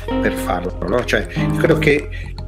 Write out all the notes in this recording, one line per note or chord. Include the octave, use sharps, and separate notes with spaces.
C4 A#4
D#3 G#3 D4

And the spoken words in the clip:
per farlo. No? Cioè, io credo che